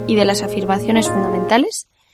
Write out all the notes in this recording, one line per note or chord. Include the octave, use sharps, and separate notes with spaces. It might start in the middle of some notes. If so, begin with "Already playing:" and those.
Already playing: A#2 G#3 C5
G#3
G#3
A#2
D#4
A#2 F4
G4
G#4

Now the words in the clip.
y de las afirmaciones fundamentales,